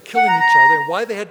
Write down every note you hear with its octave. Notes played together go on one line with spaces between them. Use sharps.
F#5
A#5
A#5